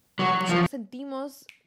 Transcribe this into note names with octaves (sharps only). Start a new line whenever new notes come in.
F#3
F3